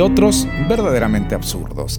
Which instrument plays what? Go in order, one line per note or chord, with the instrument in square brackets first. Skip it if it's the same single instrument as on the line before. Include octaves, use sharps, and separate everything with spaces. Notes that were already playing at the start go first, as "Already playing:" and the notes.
Already playing: [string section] C2 C3 D#3
D2 C#3 E3 E5
D#2 C#3 E3 F#5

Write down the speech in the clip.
otros verdaderamente absurdos